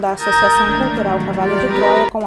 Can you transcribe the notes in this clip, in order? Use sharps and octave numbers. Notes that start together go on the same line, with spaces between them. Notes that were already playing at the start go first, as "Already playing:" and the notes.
A#4 A5 A#5 D#6 G6 G#6
D#3 E3 A3 A#3 D4
A#2 D#3 E3 F#3 G3 A3
D#3 G3 G#3 F4 G4 D5
C4 G4 A#4 B4 A#5 D#6